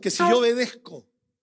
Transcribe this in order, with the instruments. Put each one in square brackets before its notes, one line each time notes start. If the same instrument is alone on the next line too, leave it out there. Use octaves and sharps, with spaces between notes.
[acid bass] F4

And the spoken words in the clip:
Que si yo obedezco,